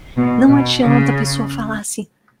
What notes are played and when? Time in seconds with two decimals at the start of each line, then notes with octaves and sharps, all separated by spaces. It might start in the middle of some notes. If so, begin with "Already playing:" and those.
0.17 B2
0.49 B2
0.81 C#3